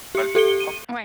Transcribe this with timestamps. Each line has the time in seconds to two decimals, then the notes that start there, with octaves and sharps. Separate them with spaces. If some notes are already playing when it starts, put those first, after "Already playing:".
0.15 G4 C#7
0.35 G4 A4 C#7 G7
0.60 D#7